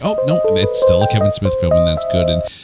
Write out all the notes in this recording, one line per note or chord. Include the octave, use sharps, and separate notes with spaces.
D#5
C5
D#5
A4
B4
C5
G5
D#5
C5
D#5
E5